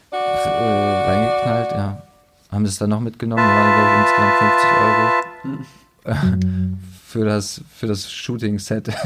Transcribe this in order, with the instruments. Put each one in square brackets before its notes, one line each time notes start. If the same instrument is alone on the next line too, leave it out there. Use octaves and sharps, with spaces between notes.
[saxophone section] F#4 D5
[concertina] F4 B4 E5 A5
[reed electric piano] F#2 F#3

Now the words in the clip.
äh, reingeknallt. Ja, haben es dann noch mitgenommen. Dann waren glaube ich insgesamt 50 Euro. Mhm. für das, für das Shooting-Set